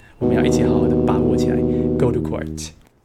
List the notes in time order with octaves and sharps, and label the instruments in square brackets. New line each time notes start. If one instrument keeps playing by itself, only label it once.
[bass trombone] D#2 [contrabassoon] B2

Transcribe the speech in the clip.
我们要一起好好的把握起来，go to court。